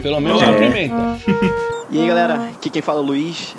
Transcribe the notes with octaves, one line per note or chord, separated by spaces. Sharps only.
A3
A#3
A#4
A#3